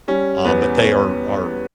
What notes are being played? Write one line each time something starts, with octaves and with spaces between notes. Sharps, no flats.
G3 C#4
E2 B3
E2 C#4